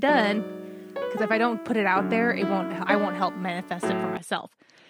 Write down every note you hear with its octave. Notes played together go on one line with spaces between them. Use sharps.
G#2 F#3 D5
C#5
B4
G#4
E4
F#2 D3 F#3
E4
D4
A2 F#3